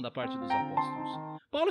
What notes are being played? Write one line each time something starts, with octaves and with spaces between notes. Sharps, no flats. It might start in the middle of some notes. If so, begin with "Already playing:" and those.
C4
F4
G5 A#5
D3
C4 A5 C6
D#4
D#3